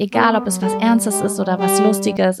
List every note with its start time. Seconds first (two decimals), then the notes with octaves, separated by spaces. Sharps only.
0.13 B3 A#4
0.30 B3
0.46 F#3
0.62 G3 A4
1.10 G#3 G4
1.35 G3
1.59 G4